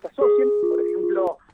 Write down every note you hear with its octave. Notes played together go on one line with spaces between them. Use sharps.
G#4
F4
F4